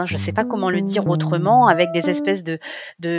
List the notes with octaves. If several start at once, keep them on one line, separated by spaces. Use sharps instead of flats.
G2
B3
G3
D#3
D3
E5
D4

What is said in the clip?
Hein. Je ne sais pas comment le dire autrement, avec des espèces de,